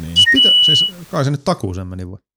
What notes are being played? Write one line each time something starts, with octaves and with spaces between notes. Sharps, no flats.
F#7
A#6
F#7